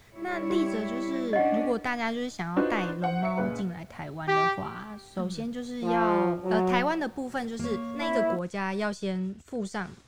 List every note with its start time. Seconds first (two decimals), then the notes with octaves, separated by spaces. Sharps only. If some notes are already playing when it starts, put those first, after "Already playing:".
0.16 G3 E4 C#5
0.50 G4
1.33 C#4 D4 D#5 F#5
2.57 D4 D#4 F4 F#4 B4 C5
3.01 C5 F#5
3.22 E5 C#7
3.37 C#2 A#2 B4
4.27 G4
5.83 F3
6.44 F#3
7.59 A#3 C#5
8.01 E4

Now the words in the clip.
那立泽就是，如果大家就是想要带龙猫进来台湾的话，首先就是要、呃，台湾的部分就是那个国家要先附上